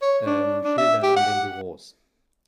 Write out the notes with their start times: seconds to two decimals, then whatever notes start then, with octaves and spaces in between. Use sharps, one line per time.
0.02 C#5
0.27 D4
0.64 D4
0.78 E5
1.03 G4
1.16 F#5